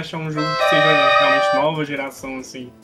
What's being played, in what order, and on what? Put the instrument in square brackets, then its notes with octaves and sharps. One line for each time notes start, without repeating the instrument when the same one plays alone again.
[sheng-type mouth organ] C5 E5
[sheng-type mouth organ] D5 G5 [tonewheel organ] D#5 D#6 A#6